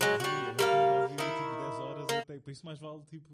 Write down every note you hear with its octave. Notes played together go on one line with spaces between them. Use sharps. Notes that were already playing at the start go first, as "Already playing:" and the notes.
F#3 G#3
G3 F#4
G3 A#3 F5
D#3 E4
A#3